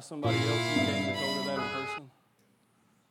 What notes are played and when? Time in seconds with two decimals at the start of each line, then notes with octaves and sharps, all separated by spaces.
0.24 A#2 E4 F5
0.76 G2 B3 E5
1.15 B5
1.56 G#4 D#6 E6 F#6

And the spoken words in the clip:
somebody else. You came and told her that in person.